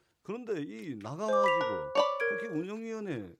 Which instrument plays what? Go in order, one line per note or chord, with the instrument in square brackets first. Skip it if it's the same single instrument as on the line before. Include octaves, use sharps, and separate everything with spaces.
[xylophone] C5 D6
B5 B6 F7
[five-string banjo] A#4 [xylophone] F#6
[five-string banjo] C#5 D5 B5
[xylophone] A#4 G#6 D7